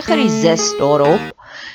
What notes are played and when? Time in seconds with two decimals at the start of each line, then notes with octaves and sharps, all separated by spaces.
0.08 A3
0.59 G#4
1.04 D#2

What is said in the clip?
geresist daarop